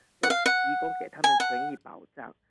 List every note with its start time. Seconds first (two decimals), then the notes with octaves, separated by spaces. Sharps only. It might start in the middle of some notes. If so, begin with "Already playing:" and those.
0.23 F#5
0.30 F5
0.46 F#5
1.24 G#5
1.40 F#5